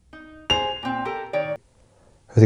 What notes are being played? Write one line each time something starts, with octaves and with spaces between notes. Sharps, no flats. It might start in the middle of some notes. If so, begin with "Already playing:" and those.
D#4
G#4 C5 F7
A#2 C4
G4 A4 A#4
D#3 C#5 D5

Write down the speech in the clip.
Vet